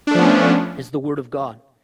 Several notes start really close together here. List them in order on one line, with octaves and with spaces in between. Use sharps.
D4 A3 F3 B3 C#4